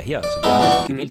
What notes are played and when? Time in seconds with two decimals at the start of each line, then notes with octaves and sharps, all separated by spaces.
0.23 D5
0.43 G#3 B3 D#4 E4
0.59 C#2 C#3 E3 F#4 D5
0.72 C#6